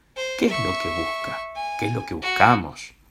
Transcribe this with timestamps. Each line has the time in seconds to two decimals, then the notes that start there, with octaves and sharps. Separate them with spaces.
0.16 C5
0.48 E5 C#6
1.56 G#5
2.22 F#4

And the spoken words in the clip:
¿Qué es lo que busca? ¿Qué es lo que buscamos?